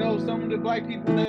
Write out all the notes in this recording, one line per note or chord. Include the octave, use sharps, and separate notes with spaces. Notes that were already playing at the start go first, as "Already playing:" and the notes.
Already playing: B1 A2 E3 B3
E3 A3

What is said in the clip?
though some of the black people that